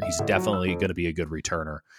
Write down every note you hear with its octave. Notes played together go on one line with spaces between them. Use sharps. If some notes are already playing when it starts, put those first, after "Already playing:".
E5
A1
F#3
E6
F2